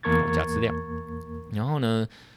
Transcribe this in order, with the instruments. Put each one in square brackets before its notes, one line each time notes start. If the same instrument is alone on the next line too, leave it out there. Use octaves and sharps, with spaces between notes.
[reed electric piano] E2 A#3 A#4 C#6 G#6 A6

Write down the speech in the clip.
哦，假资料。然后呢，